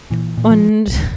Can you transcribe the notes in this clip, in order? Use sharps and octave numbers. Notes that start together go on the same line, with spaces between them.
A#2 E3
A#2
F3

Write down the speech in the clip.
Und